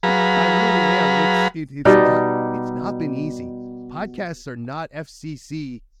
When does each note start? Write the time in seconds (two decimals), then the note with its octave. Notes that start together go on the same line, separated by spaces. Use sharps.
0.03 F#3 G#4 B4 F5 A#5 B5
1.85 B2 G3 D#4